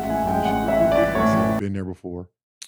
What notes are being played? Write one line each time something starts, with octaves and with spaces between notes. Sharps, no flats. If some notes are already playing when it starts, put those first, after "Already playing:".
Already playing: A1 G#3 E5 F#5
E3 G#5
G#3 G5
A1 F#5
E3
E5
E3
D5
E3
A2 C#5
E3